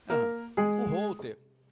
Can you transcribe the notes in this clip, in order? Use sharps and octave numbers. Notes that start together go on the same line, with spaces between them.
A#3 A#4
G#3 G#4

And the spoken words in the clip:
Aham. O Holter